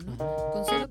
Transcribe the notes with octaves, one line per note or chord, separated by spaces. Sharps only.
D#3
C#4 G#4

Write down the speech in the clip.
¿no? Con solo